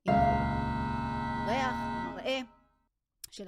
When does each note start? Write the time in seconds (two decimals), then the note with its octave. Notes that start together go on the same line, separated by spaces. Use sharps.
0.08 D#1 C#2 G#3 A#3 C4 D#4 E5 F5